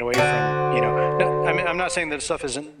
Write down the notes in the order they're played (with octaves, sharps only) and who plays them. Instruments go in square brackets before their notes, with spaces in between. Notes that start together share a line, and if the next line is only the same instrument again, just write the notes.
[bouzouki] D3 F#4 [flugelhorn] C5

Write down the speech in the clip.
away from you know. No, I mean, I'm not saying that stuff isn't